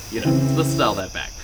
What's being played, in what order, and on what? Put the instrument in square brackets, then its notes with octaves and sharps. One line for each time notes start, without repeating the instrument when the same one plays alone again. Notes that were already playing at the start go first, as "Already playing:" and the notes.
[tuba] C#3 [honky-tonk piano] E3 C4